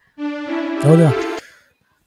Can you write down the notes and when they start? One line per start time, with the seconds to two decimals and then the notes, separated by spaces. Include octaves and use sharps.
0.16 D4
0.45 C#4 E4
0.74 E4 G4
1.03 F4 A4